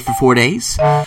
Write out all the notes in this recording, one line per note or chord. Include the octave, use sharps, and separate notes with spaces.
G5
D3 D#5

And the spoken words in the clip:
for four days.